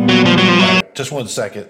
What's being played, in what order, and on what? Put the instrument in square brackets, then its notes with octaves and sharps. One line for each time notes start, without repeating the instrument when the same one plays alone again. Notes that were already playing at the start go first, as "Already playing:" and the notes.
Already playing: [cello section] A#2 G3 B3
[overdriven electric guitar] F#3
F3
F#3
F3
F#3